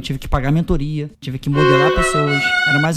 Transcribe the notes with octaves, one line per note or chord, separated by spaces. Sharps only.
F#4 C5
E5
F#5